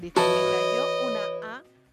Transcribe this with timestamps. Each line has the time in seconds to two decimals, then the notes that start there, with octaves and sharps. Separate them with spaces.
0.17 E3 E4 F#4 C#5 D#5 A5